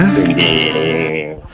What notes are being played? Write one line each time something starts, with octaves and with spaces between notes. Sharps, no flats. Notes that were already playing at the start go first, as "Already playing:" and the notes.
Already playing: C#3 E5
D4
B2
B3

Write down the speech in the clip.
eh? quindi,